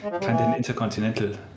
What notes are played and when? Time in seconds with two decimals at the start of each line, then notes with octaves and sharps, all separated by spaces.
0.01 G#3
0.11 F3
0.20 G3
0.29 E3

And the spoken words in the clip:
kann den Intercontinental